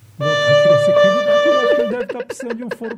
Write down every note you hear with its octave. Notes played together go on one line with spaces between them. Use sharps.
D5
D5
D5